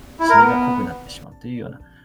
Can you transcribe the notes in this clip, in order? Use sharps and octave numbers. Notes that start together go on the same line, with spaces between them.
E4
A#4
B3